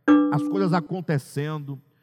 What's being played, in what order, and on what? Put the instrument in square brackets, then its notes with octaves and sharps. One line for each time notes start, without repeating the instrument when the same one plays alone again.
[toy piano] D4 B4 D6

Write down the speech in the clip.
as coisas acontecendo,